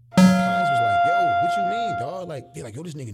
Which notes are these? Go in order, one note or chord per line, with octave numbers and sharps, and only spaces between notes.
F#3 F5